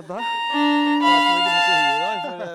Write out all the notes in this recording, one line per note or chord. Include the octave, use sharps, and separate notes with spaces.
A#5
D4
F5 B5
A5